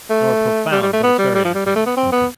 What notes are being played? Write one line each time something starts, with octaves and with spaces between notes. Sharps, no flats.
A3
G3
G3
A3
B3
G3
G3
F3
G3
G3
A3
B3
C4
B3